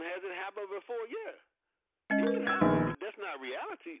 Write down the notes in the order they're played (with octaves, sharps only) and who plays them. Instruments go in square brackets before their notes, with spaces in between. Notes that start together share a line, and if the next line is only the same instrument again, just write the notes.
[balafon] G#3 C#4 D#5
A#4 B4
[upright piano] E6 G#6
A#1 D#3 B3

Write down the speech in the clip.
Has it happened before? Yeah. It can happen, but that's not reality.